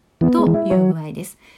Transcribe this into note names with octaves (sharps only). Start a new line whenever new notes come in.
E3 B3
G#3
E3
E4
F#3 C#5